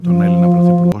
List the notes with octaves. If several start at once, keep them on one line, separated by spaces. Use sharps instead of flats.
F3